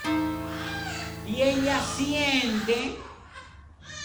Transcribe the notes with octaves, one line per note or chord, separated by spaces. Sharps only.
E2 A2 D#4 C5 E5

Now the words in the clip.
y ella siente